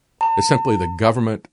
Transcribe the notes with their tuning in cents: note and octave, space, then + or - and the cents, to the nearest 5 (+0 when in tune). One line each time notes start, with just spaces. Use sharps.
A5 +45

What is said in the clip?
It's simply the government